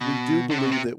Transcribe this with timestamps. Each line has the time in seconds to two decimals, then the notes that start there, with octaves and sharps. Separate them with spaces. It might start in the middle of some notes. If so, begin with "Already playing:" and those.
Already playing: B2
0.51 D3
0.58 C3
0.66 B2
0.72 C3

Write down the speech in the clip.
we do believe that